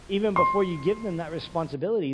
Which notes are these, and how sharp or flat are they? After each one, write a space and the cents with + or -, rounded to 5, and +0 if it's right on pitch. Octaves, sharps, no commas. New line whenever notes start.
C6 +15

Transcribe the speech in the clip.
even before you give them that responsibility,